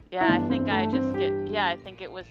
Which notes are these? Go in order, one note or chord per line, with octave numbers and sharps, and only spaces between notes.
E4
G1 G2 E3 D4
C4
A3
C4
G4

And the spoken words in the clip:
yeah, I think I just get, yeah, I think it was